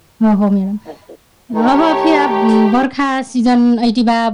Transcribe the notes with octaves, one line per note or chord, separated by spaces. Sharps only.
D#3 A3 D#4 G4 C#5
G4